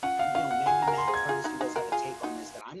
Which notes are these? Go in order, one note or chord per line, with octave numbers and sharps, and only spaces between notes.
C#4 F4 F#5
F5
C#4 F4 F5
F#5
F4 G#4 G#5
A#5
F#4 A#4
C6
G#4 C5
G#6
F4 G#4
D#4 F#4
D#4 F#4
F#4 A#4
F4 G#4
D#4 F#4